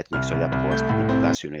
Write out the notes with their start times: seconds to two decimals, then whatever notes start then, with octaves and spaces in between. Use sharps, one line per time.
0.13 C2 F6
0.33 C2
0.52 C2
0.70 A3 G6
0.90 A2
1.09 C4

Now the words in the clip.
että miksi on jatkuvasti niin kuin väsynyt